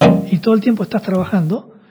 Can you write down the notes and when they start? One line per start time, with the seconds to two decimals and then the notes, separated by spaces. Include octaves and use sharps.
0.01 C#3 F3 G3 G#3 A#3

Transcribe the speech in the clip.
y todo el tiempo estás trabajando,